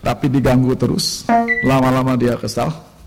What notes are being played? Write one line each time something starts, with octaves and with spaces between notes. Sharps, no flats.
A#3
B6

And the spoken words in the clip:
tapi diganggu terus. Lama-lama dia kesal,